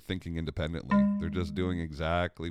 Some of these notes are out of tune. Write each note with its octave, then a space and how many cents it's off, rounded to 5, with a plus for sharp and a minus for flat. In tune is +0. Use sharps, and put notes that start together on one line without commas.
G#3 -45